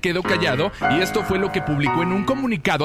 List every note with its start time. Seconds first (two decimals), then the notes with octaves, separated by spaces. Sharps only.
0.25 G#2
0.81 G#1 G#2 F5 F#5 F#6 C7
1.86 B2 F#4 A#5 C#7